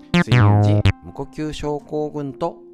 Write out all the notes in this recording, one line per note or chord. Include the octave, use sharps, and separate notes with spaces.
F3
B2
G#2
G2